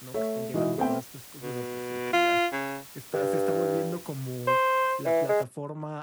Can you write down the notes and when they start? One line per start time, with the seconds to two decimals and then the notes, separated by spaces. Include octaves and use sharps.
0.14 A3 C#5 E5
0.54 E3 G#3 D#4 E4 F#4 G#4
0.77 A3 B3 C4 C5 E5 G5
1.43 B2
2.13 F4
2.52 C#3
3.13 G2
4.47 C5
5.05 E3
5.29 G#3